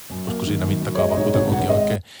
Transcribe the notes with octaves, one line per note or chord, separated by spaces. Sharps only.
F#2
A#3
D#3
F#2
F#2
C#5
G#3 D#5
D#5
G#2 C#5
G#1 C#5
G#1 F#5
G#3 D#5